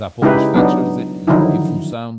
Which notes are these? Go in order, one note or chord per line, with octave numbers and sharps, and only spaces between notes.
C#3 G#3 D#4 E4 G4 B4
F#3 B3 D4 D#4
D3 D#3 F3 F#3 D#4 E4